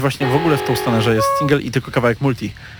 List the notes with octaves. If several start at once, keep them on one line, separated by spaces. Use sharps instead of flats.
F#4 G#4
C#5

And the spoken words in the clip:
właśnie w ogóle w tą stronę, że jest single i tylko kawałek multi.